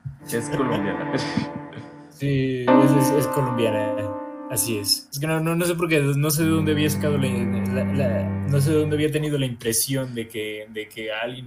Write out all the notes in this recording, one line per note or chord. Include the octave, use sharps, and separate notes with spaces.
E2 D3
C4 D4 D#4
E2 G2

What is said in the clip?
Es colombiana. sí, es, es- es colombiana. Así es. Es que no, no, no sé por qué, no sé de dónde había sacado la, la- la- no sé de dónde había tenido la impresión de que, de que alguien